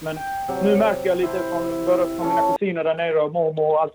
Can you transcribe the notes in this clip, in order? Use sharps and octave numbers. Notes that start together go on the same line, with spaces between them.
G5
C3 F#3
E4 C5
C#4 A4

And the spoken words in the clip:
Men nu märker jag lite från, både från mina kusiner där nere och mormor och allt